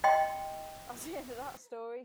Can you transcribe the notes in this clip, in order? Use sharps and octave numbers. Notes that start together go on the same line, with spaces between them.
D#5 G5 C6